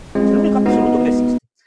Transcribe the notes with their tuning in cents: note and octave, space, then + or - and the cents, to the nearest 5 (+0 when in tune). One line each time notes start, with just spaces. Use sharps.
G#3 +0 C4 +25 F4 +0
B3 -10 D#4 +25 F#4 +0